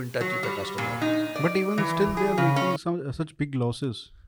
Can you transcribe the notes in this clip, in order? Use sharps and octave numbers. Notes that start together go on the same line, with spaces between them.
F#3
G3
A#2
D#4
D5
E3
G#4
C#3
C#4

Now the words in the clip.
in touch with the customer, But even still, they are making some such big losses.